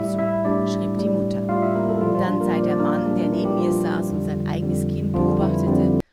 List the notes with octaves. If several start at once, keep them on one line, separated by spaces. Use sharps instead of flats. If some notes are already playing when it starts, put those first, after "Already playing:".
Already playing: A2 G3 E4 E5
E4 E5
A2 G3 D4 D5
A2 G3
A2 G3 F4 F5
E4 E5
A#3 A#4
A3 A4
A#2 F3 G3 F4
F3 F4
D4
A#3 A#4
A#2 G3 D5
C5
D4 D5
A#3 A#4
A#2 G3 D4
D4
E3 E4
G3 G4
A#2 F3 G3 F4
F2 D3 G3
F2 D3 G3
F2 D3 F3 G3 F4
E3 E4
F2 D3 G3 C4